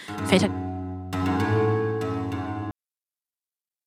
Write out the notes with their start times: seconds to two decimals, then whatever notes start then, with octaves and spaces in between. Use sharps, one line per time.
0.08 G#2
0.18 F#2
1.13 F#2
1.26 G#2
1.40 A2
2.01 F#2
2.32 G#2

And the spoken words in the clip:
Väter,